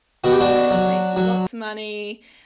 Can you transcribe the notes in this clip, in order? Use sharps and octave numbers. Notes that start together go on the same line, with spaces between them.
B2 F#4
G4
D4 F#4
F#3
F#3